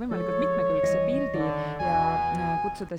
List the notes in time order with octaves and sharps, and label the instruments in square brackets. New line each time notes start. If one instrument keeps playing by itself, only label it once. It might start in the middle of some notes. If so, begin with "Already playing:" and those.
[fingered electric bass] F3 G#3 [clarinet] A4 [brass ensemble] C#5
[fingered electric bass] D#2 E3 G3 [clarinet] D#5
[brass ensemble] D3 [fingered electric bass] D#3 [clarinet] D5
[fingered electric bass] E2 [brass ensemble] B2 [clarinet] G#5
[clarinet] G#5